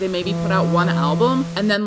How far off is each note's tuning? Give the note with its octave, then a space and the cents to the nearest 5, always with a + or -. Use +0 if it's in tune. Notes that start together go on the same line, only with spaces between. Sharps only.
E3 +35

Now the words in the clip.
they maybe put out one album. And then,